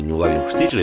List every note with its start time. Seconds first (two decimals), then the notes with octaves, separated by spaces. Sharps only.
0.24 C#4 F4
0.54 C#4 F4